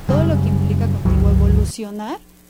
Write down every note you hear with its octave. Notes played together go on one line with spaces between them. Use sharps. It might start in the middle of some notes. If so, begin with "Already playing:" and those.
F#2 C#3 G3
G1 C#2 F#3